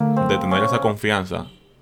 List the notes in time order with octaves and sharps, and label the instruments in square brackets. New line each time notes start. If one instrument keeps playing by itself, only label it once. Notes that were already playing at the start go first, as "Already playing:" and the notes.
Already playing: [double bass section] D3 F#3 A3 [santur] A#3
[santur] C4
C#4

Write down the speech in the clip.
de tener esa confianza